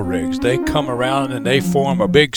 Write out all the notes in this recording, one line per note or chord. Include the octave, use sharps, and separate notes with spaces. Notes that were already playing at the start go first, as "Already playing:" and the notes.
C4
C4
C#4
F4
D#4
C#4
D#4
C#4
D#4
C#4
F#3
F3
F#3
F3
F#3
F3